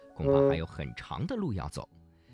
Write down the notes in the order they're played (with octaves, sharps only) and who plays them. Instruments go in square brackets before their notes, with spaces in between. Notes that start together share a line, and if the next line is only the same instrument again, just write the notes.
[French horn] C#3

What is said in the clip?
恐怕还有很长的路要走。